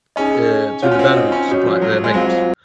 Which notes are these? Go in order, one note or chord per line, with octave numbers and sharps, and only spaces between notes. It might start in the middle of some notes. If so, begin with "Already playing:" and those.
C#4 D#4 G#4 D#5
F4 F#4 C#5 F#5
C#4
C4
D#4
C#4
C#4 F#4 C#5
F3
F#3
F#3
G#3
F#3 C4 F4 C5 F5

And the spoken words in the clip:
to the battery supply makers.